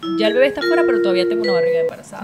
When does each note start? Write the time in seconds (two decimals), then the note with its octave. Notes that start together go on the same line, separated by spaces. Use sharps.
0.03 E4
0.25 G#4
0.61 F4 A#4
1.44 B4